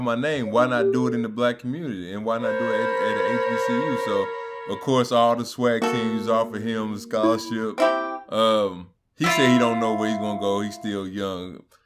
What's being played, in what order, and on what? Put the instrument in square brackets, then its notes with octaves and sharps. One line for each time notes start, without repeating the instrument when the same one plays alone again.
[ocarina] C#5
D4
G4
A4
[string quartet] A#4 C#5 B5 [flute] C5
[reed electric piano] A#3 [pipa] F#4 A4
[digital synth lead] E4
[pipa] C4 E4 G4 [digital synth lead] G5
[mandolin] E4 F4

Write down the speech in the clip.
my name, why not do it in the black community, and why not do it at, at a HBCU? So, of course, all the SWAC teams offer him a scholarship. Um, he said he don't know where he's gonna go. He's still young.